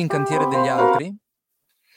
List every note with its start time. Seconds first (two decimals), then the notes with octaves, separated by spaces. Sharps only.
0.10 G4
0.32 B3 C4
0.54 C5 F5
0.78 F#4 A#4 B4 F5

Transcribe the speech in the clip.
in cantiere degli altri?